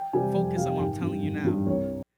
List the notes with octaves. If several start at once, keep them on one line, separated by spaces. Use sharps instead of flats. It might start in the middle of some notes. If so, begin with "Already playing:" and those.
Already playing: G5
C3 G3 C4 G#5
F2
C3 G3 C4 F5
G#1 G5
G2 G3
G#1
G2 G3
C2 C#5